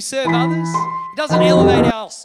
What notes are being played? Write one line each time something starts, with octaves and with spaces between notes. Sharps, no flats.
E3 B5 B6
C6
D#3 F3 F#4 B5
F2 C3 G3
C#2 B2 E3 A#3 B3